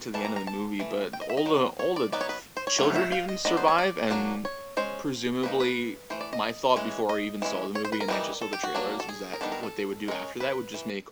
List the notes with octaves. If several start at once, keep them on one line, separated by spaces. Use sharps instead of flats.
E3 G3 A5
A#5
A#5
A5
E3 A3
G5
D#5
E5
D#5
D#3 F#3
C#5
D5
F#3 B3 D#4 D5
C#5
B4
C5
C#5
F#3 A3 C#4
E5
F5
D#5
F#3 B3 D4 D#5
C5
C#5
D5
F#3 A#3 D4
C#5
G#3 C#4 C5
F3 A#3 D#4 B4
B4
E3 A3 C5
D5
D#5
E3 G#3 C#4
D#5
E3 G#3 C#4
C#5
C5
B4
A#4
E3 G3 B3 D#4
A4
G4
F#4
F#3 A#3 D4
A4
G#4
A#4
D#3 G3 B3 D4 A4
A#4
A4
G#3 C#4 A#4
B4
E3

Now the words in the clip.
to the end of the movie, but all the all the children mutants survive, and presumably, my thought before I even saw the movie and I just saw the trailers was that what they would do after that would just make